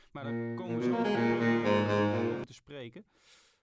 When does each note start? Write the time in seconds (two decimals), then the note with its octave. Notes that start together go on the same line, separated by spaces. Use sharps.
0.20 A#2
0.68 A#2
0.80 B2
0.92 A#3
1.04 G#3
1.16 A#2
1.40 A#2
1.64 G#2
1.88 G#2
2.12 A#2